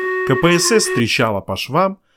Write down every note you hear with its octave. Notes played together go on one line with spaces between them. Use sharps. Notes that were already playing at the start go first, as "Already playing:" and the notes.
Already playing: F#4
F4
F#4
F4
F#4
F#4